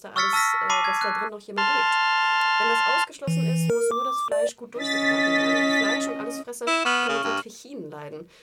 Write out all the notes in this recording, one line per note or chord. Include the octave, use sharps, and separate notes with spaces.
C#6 E6 F6 A6 B6 C#7
A5 E6 F6 A#6 B6
A5 B5 D6 C7 D#7
G#6
F#6
A5 C6 F6
E3
A#4
D6
D5
C#4 D#5 A6 B6
E4 E7
B3 C#6 F6 F#7
C#3
G2